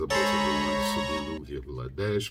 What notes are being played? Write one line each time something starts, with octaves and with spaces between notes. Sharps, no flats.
G#3 G#4 A4 C5 C#5 A#5 B5